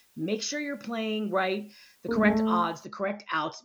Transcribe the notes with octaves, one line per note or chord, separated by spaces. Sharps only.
A#3
A3
G#3
A3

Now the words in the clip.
Make sure you're playing right, the correct odds, the correct outs.